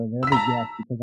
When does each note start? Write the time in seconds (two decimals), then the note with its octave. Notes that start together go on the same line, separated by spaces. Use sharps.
0.23 E6
0.27 B6
0.32 A#5
0.37 A5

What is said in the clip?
of every guest because